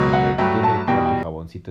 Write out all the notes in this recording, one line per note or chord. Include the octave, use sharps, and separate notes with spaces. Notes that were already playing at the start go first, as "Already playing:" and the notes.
Already playing: C#2 B2 F#3
F#5
G2 F#3 A3 G5
A5
E2 B2 G3 G5
G5